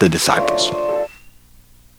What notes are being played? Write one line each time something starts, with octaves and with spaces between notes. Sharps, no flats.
C5
F3 A3 D4 C#5
C5
A4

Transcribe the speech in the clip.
the disciples.